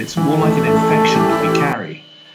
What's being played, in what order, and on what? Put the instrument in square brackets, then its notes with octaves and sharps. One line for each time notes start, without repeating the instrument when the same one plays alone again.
[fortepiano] E3 [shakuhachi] E4
[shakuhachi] A4
[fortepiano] A3
[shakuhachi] A4
[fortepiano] A3
[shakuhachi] A4
[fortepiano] A3
[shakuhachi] G4
[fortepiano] E3
[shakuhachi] E4
[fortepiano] A4
[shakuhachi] G4